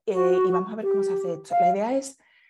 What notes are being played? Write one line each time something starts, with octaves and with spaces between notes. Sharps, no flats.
F#4
G4
F5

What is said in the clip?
Eh, y vamos a ver cómo se hace esto. La idea es